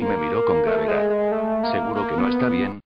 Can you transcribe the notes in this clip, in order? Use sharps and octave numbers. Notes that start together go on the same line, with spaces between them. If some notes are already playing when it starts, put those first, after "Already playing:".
A#3
A3
G#3
G#3
A3
A#3
A#3
B3
B3